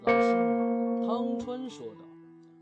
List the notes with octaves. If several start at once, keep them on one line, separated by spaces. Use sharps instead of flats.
A#3 C5 C#7